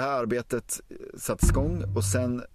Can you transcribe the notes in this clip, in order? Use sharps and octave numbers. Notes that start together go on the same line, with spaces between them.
G2 F4